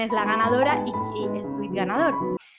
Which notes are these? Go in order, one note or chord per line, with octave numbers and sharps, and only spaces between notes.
B5
G#3 B3
C#6
A2 B5
G#5
G#3 B3 A5
A2 B5
G#3 B3
C#3
F#3 B3
C#3 C#6
B5
F#3 B3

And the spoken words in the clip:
es la ganadora y, y el tuit ganador.